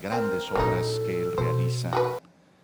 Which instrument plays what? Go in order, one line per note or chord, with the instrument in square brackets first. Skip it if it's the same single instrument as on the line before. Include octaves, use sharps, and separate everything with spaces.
[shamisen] C4 [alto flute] A#4
[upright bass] A#2 E4 [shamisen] C#3 F#3 D#4 [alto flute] A4
[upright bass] B2 [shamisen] C5
[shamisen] F#4 G#4 B4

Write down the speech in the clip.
grandes obras que él realiza.